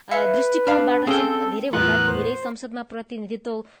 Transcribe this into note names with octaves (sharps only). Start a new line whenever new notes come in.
B4 E5 F5 C#7
D4 F5 B5 F6
C4 C#4 G#4 A4 F5 G5
E2 A2 B3 F4 A#4 F#6
C5